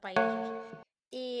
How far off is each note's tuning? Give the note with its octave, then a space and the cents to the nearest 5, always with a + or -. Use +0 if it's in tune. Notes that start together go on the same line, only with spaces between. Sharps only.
A3 +45 C#5 -20 F#5 +0